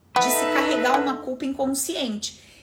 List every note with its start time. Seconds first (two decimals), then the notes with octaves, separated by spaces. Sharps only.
0.16 B3 D#4 A4 B4 E5
0.94 D3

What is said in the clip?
de se carregar uma culpa inconsciente.